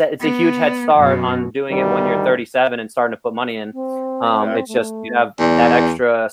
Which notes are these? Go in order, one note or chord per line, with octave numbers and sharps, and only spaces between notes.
B3
F#2 B2
D2 G2 D#3 G3
C4
A3
E2 D5